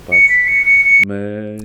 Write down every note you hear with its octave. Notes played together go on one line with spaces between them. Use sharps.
C#7
B6
C#7
C#7
C#7